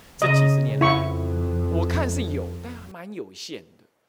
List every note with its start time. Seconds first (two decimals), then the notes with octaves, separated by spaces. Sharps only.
0.22 C#3 D#5
0.81 F2 E4 C#6